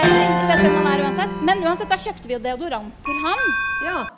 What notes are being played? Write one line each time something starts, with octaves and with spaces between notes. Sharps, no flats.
F3 F#5 C6 G6 A6 C7
G3 A6
C#6 D#7
G6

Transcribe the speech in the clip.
men ingen som vet hvem han er uansett. Men uansett, da kjøpte vi jo deodorant til han. Ja.